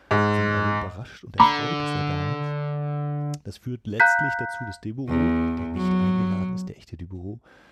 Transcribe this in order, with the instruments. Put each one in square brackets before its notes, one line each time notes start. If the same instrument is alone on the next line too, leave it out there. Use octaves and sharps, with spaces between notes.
[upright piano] G#2
[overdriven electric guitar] D3 [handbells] A#5 B5 D6
[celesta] F5 A#5 F#6 G6 B6
[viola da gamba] E2
F#3